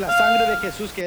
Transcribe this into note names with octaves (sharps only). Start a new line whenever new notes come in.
F5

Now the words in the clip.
la sangre de Jesús que